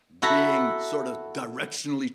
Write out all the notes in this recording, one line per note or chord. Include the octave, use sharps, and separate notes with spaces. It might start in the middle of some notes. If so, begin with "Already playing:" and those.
E4 F#4 A4 A#5 B5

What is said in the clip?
being sort of directionally